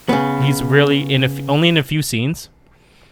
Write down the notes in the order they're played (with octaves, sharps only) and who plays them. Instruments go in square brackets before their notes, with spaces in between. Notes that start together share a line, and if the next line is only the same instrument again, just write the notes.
[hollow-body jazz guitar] C#3 B3